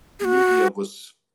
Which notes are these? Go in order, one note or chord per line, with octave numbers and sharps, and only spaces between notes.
G#4
F#4